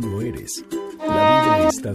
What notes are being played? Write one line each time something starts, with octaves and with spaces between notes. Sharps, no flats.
D#4